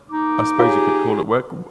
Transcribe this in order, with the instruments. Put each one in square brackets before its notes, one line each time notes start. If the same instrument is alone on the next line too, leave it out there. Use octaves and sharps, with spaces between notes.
[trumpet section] A#3 D6 [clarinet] D#4
[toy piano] F4 C#5 F5 [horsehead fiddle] G4 G#4